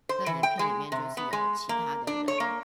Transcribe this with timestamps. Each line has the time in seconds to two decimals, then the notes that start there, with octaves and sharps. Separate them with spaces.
0.09 C5
0.26 E3
0.43 G5
0.59 G#3
0.92 C3
1.17 B3
1.33 G#3
1.69 A#3
2.07 D4
2.28 C#5
2.40 A#3